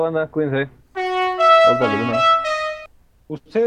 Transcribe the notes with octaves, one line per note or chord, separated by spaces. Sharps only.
F#4
E5
C#4
E5
D#5